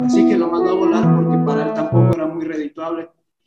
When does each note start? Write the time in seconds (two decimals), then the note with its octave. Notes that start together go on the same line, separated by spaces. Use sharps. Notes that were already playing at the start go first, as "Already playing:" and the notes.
Already playing: B3
0.13 E4
0.58 F#4 A4
0.81 E4
0.93 A3
1.03 E3 B3
1.25 B3
1.47 A3 A4
1.92 B2 F#3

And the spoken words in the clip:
Así que lo mandó a volar porque para él tampoco era muy redituable.